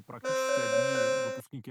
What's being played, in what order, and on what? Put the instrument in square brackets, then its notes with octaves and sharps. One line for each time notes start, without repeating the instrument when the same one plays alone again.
[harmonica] C4 [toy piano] C5
[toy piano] C#5
C#5
C5